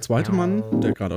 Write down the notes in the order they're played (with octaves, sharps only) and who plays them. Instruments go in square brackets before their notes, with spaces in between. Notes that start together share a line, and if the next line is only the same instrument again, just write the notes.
[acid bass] G#2
A2
[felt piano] A#2 G3 C4 D#4